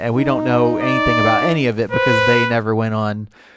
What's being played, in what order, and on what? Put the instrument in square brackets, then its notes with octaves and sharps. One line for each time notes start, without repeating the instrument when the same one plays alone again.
[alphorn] D#4
[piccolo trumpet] D5
[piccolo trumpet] B4 [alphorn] C5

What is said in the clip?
And we don't know anything about any of it because they never went on